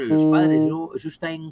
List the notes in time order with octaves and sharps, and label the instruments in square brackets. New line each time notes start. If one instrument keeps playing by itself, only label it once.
[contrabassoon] D#3